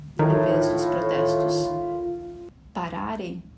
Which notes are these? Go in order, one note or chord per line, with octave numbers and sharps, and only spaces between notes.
A2 D#3 F4